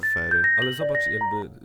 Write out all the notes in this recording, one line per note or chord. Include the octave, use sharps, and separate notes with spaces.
A6
G6
A#6
F#7
D5
A#6
A#5